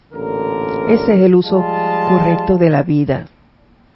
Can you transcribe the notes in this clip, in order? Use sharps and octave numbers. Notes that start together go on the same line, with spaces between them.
A1 A#2 D3 A#4
F3 G3 G#3 F4 A5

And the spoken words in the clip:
Ese es el uso correcto de la vida.